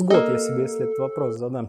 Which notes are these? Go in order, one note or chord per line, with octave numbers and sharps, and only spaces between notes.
A#3 A4 D#5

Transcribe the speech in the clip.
год я себе, если этот вопрос задам,